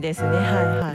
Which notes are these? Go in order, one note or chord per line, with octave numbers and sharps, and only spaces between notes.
G#2 B2 B4 F5